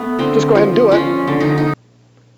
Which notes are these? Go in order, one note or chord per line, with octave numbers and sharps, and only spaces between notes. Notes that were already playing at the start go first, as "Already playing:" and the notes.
Already playing: A3 B3
D3 C4
F3
F3 C#4
D3
D#4
D#4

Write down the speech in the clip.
just go ahead and do it.